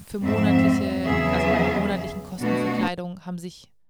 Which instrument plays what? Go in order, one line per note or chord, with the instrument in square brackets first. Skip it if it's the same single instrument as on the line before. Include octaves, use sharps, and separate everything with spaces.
[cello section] F2 G#2 G#3 C4 E5
E2 C#3 F#3 B3 G#4 E5
B2 A3 B3 D4 F#4